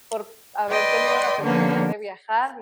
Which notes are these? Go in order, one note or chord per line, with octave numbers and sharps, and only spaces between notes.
B4 D5 D#5 G5 C6
D3 F3 A#3 B3 C#4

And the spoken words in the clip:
por haber tenido la oportunidad de viajar.